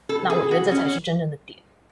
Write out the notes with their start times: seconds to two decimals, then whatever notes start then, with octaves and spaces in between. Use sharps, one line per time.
0.09 A4
0.30 G#4
0.51 F#4
0.71 C#4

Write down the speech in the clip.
那我觉得这才是真正的点。